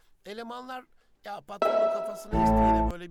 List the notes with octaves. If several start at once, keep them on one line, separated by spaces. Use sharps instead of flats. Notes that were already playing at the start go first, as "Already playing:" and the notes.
E5
A1 A2 A5